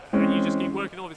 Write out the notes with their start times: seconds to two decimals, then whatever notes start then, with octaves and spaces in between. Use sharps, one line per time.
0.13 E3 G#3 C4 C#4